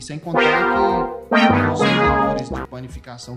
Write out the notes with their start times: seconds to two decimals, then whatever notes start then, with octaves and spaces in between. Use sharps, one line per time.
0.33 B3 F4 G4 A#4 C5
1.31 A3 A#3 C4 A#4 D#5 G5
1.49 G2 D#3 E3 B3
1.79 C#3 G#3 A#3 G#4
2.50 C2